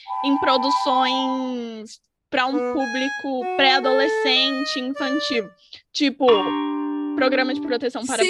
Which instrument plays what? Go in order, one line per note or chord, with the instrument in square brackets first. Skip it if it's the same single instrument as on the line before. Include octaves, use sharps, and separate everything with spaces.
[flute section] G5 A5 B5
[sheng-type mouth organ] B3
G#5
F#4
A4
D#5
D5
[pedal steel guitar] D4 G4 A#5 C6 C#6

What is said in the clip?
em produções para um público pré-adolescente, infantil. Tipo, programa de proteção para Sim!